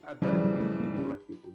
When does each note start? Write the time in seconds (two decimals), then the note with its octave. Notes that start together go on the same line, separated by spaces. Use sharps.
0.22 F2 C#3 E3 F#3 G3
0.33 F3
0.44 F#3
0.60 A3
0.80 A#3
0.99 C#4